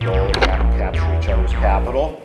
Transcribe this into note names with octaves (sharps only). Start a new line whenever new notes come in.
A#2
C2
G#1
A#1
E2
A#1
A#1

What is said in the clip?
goal, cap- capture each other's capital.